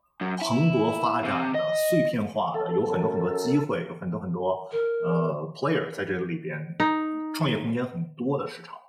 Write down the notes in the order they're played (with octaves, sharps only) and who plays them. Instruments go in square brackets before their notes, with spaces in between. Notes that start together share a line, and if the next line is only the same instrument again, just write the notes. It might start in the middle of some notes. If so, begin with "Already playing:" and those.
[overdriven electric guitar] F#2
E4
C3
D#5
[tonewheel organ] A4
[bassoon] F#2
[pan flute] A#4
[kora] D#4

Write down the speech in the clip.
蓬勃发展的、碎片化的，有很多很多机会，有很多很多 呃 player 在这个里边，创业空间很多的市场。